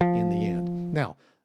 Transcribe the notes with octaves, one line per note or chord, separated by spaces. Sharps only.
F3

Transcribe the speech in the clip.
in the end. Now,